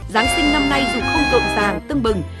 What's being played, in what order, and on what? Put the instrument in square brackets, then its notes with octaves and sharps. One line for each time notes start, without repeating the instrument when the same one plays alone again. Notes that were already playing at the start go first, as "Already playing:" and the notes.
[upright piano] F2 [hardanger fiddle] F5
[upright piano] F2
G#3
C3
[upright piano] D#2 [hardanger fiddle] F5
[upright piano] F4
[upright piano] C4 [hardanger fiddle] G#5
[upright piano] D#3
C3
D#4
G#3